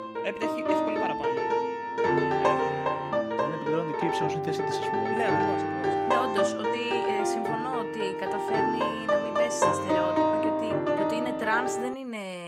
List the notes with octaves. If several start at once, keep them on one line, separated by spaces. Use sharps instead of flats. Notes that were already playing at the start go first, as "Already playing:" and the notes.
Already playing: A2 C5
A#4
D#4
D4
D#4
A2 A4
A#4
A4
A#4
A#4
F2 D3 A4
A4
G4
C5
A#4
C5
A2 D5
A#4
C5
A#4
A4
G4
A4
G2 D3 G4
G4
A4
G4
A4
G4
A4
G4
G2 D#3 A4
G4
G4
C5
A2 D5
A#4
G4
G4
F4
F2 D#3 A4
A#4
A#4
G4
G4
F2 C3 D#3 A4
C5
D5
D5
G2 D#3 C5
D#4
D#4
D#4
F2 C3 D#3 D4
D4
D#4
A4
G4
G4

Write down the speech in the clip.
έπειτα έχει, έχει πολύ παραπάνω. Εμ, Δεν επικεντρώνεται εκεί η ψυχοσύνθεσή της, ας πούμε. ή- ναι, ακριβώς, ακριβώς. Ναι, όντως, ότι ε, συμφωνώ ότι καταφέρνει να μην πέσει στα στερεότυπα και ότι το ότι είναι τρανς δεν είναι